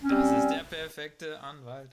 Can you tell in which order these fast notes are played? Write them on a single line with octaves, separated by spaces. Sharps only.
C#4 C4 G3